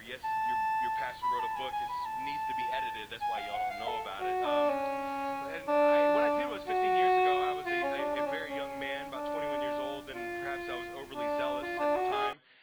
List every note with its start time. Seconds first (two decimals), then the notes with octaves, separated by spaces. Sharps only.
0.24 A5
1.23 B5
1.39 A5
1.56 G#5
1.73 G#5
1.89 B5
2.06 A5
3.21 G#5
3.37 F5
3.54 F#5
3.70 F5
3.87 A4
4.20 F#4
4.45 D4
4.70 C#4
5.68 D4
6.67 F#4
7.66 F4
7.83 C#4
7.99 D4
8.16 D4
8.26 C#4
8.47 C#4
9.15 D4
10.14 F4
11.13 D4
11.63 F4
11.79 D4
11.96 F#4
12.12 G#4